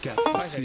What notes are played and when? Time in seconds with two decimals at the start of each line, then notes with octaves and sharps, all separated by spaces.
0.18 A#4
0.26 D#4
0.35 G4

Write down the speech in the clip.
Kat ouais, aussi.